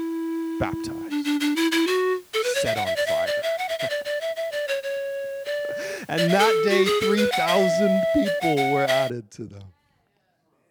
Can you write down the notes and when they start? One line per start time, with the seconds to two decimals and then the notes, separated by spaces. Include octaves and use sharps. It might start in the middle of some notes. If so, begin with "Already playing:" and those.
Already playing: E4
1.10 D4
1.24 D4
1.40 D4
1.56 E4
1.72 E4
1.87 F#4
2.34 A4
2.44 B4
2.55 C#5
2.66 E5
2.76 F#5
2.86 E5
2.96 D5
3.06 E5
3.27 D5
3.43 E5
3.58 F#5
3.69 E5
3.79 E5
3.90 D5
4.05 D5
4.21 E5
4.36 E5
4.52 D5
4.68 C#5
4.83 C#5
5.45 D5
6.18 D5
6.29 E5
6.39 A4
6.70 F#4
6.85 G#4
7.01 A4
7.17 B4
7.32 F#5
7.48 E5
8.26 D5
8.41 F#5
8.57 F#5
8.88 E5